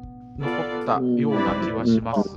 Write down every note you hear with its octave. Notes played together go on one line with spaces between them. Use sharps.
B3 F4 A4 D5
C4 E4 B4 D5